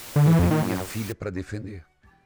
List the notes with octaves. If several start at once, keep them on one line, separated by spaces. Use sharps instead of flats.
D3
E3
F2
D#3
F#2